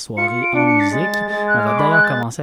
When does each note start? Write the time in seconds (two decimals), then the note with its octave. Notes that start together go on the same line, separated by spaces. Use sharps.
0.17 F4 C#7
0.29 C#7
0.42 D7
0.54 D4 C#7
0.66 C#7
0.80 A6
0.91 G#3 A6
1.28 G#3 A6
1.47 F#6
1.57 F6
1.66 D6
1.78 B5
1.91 F#6
2.04 A6